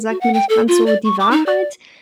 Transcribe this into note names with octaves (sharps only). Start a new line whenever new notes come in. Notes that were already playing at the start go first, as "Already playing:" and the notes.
F#4
F#5
G5
A4
F4
D5
C#6
D6
D#4
D5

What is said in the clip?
sagt mir nicht ganz so die Wahrheit.